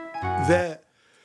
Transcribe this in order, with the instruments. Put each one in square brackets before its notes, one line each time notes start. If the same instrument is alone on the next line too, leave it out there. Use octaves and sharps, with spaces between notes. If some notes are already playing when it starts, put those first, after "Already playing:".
Already playing: [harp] E4 E5
G#5
F#2 F#4 F#5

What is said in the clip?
Ve